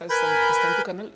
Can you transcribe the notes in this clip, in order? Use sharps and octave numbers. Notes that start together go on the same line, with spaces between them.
A#4 B4 G#5 B5 G6